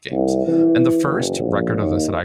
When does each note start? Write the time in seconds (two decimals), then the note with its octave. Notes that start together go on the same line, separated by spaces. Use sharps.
0.12 C2
0.47 E3
1.05 F#1
1.39 A#1
1.81 D#2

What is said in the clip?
games. And the first record of this that I